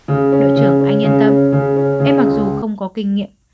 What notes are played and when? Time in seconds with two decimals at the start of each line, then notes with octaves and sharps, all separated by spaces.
0.08 C#3
0.32 C#4
0.56 C#3
0.80 C#4
1.04 C#3
1.29 C#4
1.52 C#3
1.76 C#4
2.00 C#3
2.24 C#2